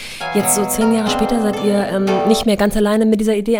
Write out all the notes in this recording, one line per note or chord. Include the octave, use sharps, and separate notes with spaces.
E3 F#3 F5 G#5
B2 F#3
A#4
B2 G#3 A#3 C4 D4 C5
A4 D5
G3 A3 B3 A4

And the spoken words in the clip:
jetzt so zehn Jahre später seid ihr ähm, nicht mehr ganz alleine mit dieser Idee